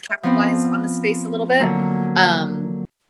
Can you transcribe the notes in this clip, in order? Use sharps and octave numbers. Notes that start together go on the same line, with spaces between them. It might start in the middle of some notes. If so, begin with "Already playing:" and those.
F3 B3 C4
D3 F#3 A#3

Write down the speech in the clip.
capitalize on the space a little bit um